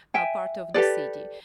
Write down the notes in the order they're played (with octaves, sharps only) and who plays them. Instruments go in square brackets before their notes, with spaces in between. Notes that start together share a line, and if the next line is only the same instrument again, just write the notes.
[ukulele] E5 G5 G#5
G4 A4 B4 D5